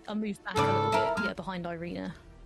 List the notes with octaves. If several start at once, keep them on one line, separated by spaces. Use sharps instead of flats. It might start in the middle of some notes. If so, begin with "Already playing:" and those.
G#2 C#3 A4 D5
E4 A#4
G#3 F6